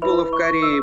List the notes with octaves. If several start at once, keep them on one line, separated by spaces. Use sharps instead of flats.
E4 B4 B5
C#6
E6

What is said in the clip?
было в Корее.